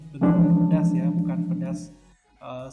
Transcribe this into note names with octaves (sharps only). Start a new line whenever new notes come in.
E3 F3 G#3 C#4 D4